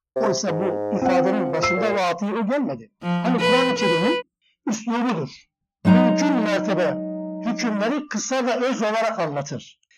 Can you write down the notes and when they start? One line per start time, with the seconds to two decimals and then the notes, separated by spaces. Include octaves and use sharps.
0.16 C3
0.48 G#2
1.02 F3 C4 F#5
1.63 E6 C7
1.76 A#2
3.03 F3
3.40 B4
3.79 B4
5.85 F#3 G#3 D#4 G#5 A#5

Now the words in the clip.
Oysa bu ifadenin başında ve o gelmedi. Hani Kur'an-ı Kerim'in üslubudur. Mümkün mertebe hükümleri kısa ve öz olarak anlatır.